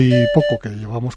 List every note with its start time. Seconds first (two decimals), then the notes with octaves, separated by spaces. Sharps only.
0.11 D5
0.39 D5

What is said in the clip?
y poco que llevamos